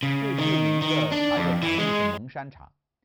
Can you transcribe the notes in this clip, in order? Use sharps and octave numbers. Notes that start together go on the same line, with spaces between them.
C#3
D#3
D#3
D4
F2
E3
G#3